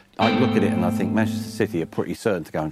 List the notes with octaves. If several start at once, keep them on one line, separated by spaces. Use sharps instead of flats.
G#2 A3 B3 A4 C5 G5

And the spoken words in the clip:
I'd look at it and I think Manchester City are pretty certain to go and